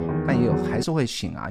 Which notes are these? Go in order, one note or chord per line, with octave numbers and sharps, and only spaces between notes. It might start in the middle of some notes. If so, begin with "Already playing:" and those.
Already playing: E2 E3
D#3
F#3
E2